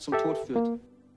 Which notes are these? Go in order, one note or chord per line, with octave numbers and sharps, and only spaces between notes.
G4 A4 E5
A#3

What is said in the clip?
zum Tod führt.